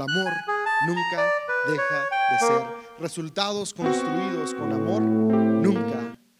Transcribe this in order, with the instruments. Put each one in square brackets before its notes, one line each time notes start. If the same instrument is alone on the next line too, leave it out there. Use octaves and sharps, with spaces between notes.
[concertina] F#6
G#5
G#4
A5
A#5
D5
B4
C#5
G5
A#3
[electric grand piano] B3 C4 F#4
[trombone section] A2
[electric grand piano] C4 G4
A#3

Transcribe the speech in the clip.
amor nunca deja de ser. Resultados construidos con amor nunca